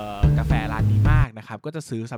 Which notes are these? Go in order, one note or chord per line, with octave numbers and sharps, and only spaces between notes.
D3 A3
D3
G#2
E1